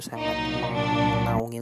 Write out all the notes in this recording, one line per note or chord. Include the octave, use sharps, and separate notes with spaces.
C2 A#2 F#3 D#4
D4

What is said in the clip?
sangat menaungi